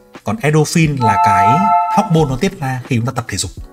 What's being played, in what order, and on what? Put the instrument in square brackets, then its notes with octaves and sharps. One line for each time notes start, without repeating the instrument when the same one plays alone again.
[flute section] F5 A5 E6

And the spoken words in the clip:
còn endorphin là cái hormone nó tiết ra khi chúng ta tập thể dục,